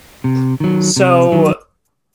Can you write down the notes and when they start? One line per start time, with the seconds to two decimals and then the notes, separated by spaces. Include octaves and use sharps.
0.24 C3
0.60 D#3 F#3
0.96 C3
1.32 D#3 F#3